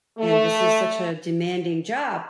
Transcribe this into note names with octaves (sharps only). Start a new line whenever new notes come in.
A3